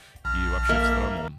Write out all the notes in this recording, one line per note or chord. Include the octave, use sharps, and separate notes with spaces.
A#1 F6
A#3 E5